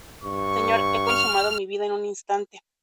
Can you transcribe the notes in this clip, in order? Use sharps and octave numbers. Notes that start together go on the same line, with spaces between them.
G2 C#6
F6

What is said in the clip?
Señor, he consumado mi vida en un instante.